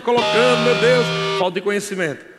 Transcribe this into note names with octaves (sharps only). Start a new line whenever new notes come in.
G4 D#5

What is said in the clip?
colocando, meu Deus, falta de conhecimento.